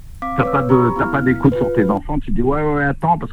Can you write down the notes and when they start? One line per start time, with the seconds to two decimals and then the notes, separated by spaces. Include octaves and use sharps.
0.22 C4 F5 D6 B6
0.43 B4 C#5 E6
0.69 G4 A#5 B5 C#6
0.96 B3 E4 F6
1.52 F4 B4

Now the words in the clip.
t'as pas de t'as pas d'écoute sur tes enfants, tu dis ouais ouais attends parce